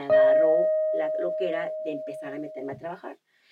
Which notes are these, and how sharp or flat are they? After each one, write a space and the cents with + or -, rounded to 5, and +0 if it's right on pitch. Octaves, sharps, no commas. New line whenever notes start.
D#5 +5